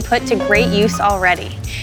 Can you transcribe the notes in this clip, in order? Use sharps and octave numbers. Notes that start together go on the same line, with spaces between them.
C4
C#5
F2
D#6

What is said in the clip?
put to great use already.